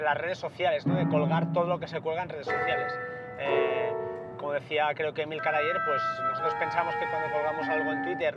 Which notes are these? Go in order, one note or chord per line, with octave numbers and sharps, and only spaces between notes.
D#3 E3 F#3 C#4
B4 F#5 E6 A6 B6
F#4 A4 A#4 E5 A#5 B5
E5 G6
A#4 G#5
C#4 G5 A6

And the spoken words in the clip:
las redes sociales, ¿no? de colgar todo lo que se cuelga en redes sociales. Eh, como decía creo que Emil ayer, pues nosotros pensamos que cuando colgamos algo en Twitter